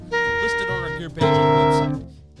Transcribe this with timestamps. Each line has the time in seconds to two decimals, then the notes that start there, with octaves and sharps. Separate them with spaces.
0.11 A#4
1.21 D3 C4 A#4 E5